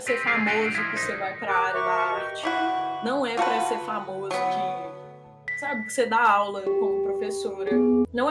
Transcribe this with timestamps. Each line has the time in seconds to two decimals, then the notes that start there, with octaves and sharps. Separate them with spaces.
0.05 C4 G4 B4 D5
0.26 A3 C4 F4 G#4 F5
0.46 D4 F#4 B4 D#5 F5 G5
0.75 F3 E4
0.94 A#1 D#4
1.47 G4 A#4 D6 F#6
1.72 F#4 A#4 E5 C#6
2.10 G4 D#5
2.43 E3 E4 F#4
3.37 F4 F#4 A4 B4
4.31 F#3 B3
5.48 B6
6.67 G4
7.67 B3 G#4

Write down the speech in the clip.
ser famoso que você vai para a área da arte não é para ser famoso que, sabe, que você dá aula como professora. Não